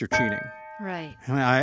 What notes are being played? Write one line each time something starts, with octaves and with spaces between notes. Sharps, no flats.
D#5 A5 G6 C#7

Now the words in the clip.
you're cheating. Right. And I,